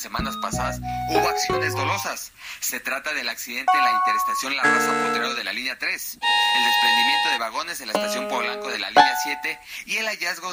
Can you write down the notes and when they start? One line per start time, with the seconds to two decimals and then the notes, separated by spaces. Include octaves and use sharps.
0.19 A3 D#6
0.53 B1 D#5 F#5
0.83 F#5
1.15 G#4 G5 G#5
1.50 G#2 F#4 C5
1.72 G5 A#5 C6
3.68 F#5 C#6
4.64 D3 A#3 E6 G#6
6.24 G#5 A#5
7.95 G#3
8.97 F#5 G#5 A5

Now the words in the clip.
semanas pasadas hubo acciones dolosas. Se trata del accidente en la interestación La Raza Potrero de la línea 3, el desprendimiento de vagones en la estación Polanco de la línea 7 y el hallazgo